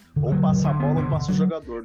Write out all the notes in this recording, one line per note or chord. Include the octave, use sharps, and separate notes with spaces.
D3
F#3
D3
D3
B3
D3
D3
F#3